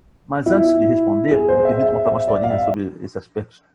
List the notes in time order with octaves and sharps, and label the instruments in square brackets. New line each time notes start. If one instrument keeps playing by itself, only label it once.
[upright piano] E4
G#4
C5
E5
E5
E5
D5
F5
E5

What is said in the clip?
Mas antes de responder, me permito contar uma historinha sobre esse aspecto.